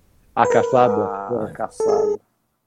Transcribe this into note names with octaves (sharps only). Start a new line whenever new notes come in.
B4
A#4
A4
G#4
A4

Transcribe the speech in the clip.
A caçada? Ah, a caçada.